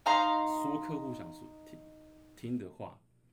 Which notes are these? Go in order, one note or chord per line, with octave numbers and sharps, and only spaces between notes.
D#4 F5 A#5 C6